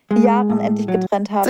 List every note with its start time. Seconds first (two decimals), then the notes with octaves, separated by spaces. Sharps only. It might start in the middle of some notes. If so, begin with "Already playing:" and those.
0.11 G#3
0.50 A2
0.88 F#3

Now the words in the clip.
Jahren endlich getrennt habe.